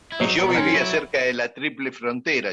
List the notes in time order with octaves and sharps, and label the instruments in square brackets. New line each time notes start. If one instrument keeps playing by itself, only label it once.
[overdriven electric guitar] E4
[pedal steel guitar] F#3 [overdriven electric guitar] D#4
[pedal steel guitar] F#3 [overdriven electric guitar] B3
[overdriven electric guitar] C4 [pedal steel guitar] C#4
[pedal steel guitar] F#3 [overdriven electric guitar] E4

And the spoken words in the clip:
Y yo que vivía cerca de la triple frontera.